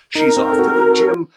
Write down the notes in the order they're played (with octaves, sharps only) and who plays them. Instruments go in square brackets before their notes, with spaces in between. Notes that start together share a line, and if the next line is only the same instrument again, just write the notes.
[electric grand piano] D#4 [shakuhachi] A#4
[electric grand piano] C4
A4
F#4